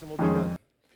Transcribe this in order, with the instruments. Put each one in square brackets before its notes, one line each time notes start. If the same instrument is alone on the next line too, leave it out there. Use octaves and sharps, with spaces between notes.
[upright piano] F2 [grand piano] D#3 G#3 C#4 G#4